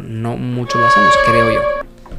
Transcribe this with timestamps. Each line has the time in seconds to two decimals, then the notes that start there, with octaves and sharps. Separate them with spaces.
0.69 C#5 D5